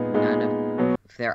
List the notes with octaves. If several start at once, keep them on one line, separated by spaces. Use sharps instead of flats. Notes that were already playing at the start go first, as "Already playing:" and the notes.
Already playing: A#2 G#3 B3 D#4 G#4
A#2 G#3 B3 D#4 G#4
B2 F#3 B3